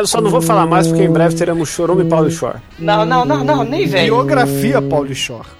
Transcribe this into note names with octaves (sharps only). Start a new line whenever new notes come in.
E3
E3
E3
C#3
C#3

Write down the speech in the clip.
eu só não vou falar mais, porque em breve teremos Chorume e Pauly Shore. Não, não, não, não, nem vem. Biografia Paulo Shore.